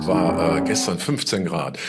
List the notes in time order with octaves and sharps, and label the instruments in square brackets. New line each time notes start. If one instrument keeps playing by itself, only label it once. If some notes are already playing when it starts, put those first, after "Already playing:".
Already playing: [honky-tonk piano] D#2
D#3
[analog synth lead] C4
[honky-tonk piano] F1
[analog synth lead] C#4
[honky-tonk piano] F#3
[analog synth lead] C4